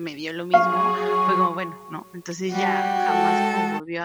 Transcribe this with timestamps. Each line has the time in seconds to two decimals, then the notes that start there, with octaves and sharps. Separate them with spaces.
0.54 F#3 G#4 F5 C#6
1.08 C#6
2.51 G3 F#4 G5
3.05 G#3 A4